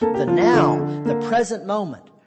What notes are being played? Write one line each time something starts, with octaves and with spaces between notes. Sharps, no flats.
A#3 A4
G4
F3 F4
F4
D3 F4
D3
A#3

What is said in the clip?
The now, the present moment,